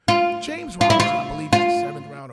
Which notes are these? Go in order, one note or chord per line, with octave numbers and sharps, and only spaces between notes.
F4
F4
E4
F4
F4